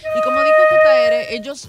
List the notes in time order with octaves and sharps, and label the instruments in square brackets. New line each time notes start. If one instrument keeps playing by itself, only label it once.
[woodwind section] D#5